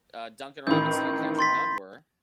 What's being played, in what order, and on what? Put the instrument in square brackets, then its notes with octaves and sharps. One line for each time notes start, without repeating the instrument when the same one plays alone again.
[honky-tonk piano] A1 D#3 [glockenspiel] B5 G6
[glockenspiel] C6 A6 B6